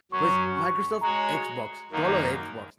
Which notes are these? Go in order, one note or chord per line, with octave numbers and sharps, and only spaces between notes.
F#2 F#3 C#4 C#6
C#6
G#3 F#4 C#5 A#5
F#2 D#3 A#3 D#4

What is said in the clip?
pues Microsoft, Xbox, todo lo de Xbox.